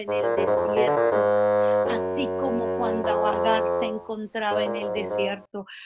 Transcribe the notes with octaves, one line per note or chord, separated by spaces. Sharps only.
G#2
A#2
F#2
G#2
F2
G#2
B2
D3
A#2
G#2
F#2
F2
F2
G#2
A#2
G#2
F#2
G#2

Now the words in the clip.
en el desierto, así como cuando Agar se encontraba en el desierto.